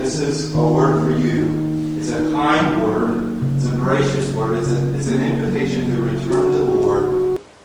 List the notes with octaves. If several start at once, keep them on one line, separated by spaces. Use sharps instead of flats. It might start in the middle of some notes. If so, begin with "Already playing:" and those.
Already playing: D#4
D#3
D#3
A#3
D#4
D#3
D#4
F#3
A#3
C#3
F#3
C#3
C#3
A#3
F#3
C#3
F#4
F#4
F#4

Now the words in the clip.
This is a word for you. It's a kind word. It's a gracious word. It's, a, it's an invitation to return to the Lord